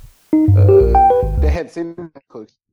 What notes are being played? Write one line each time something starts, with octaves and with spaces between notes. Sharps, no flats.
D#4
G2
G4
A#1
G5
B4
G#1
C#2